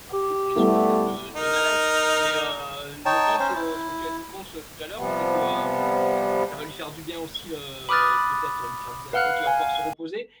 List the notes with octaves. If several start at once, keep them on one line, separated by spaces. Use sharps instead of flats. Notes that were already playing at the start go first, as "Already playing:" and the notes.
G4
G3 A3 B3 E4
D#4 A#4
D#4 C#5 G5 A5
C#4 C5
E4
C3 F3 G3 B3
B5 D6 D#6 F6 F#6 A6
B4 F5 F#5 F6 F#6
F5 G#5